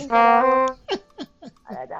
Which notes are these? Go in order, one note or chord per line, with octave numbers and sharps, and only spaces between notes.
A#3
C4